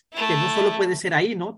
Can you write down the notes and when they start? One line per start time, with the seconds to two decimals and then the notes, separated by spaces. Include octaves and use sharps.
0.13 A3 E4